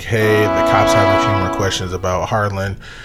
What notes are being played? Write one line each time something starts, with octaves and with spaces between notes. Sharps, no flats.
B3 C#4 E4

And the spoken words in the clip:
"Hey, the cops have a few more questions about Harlan.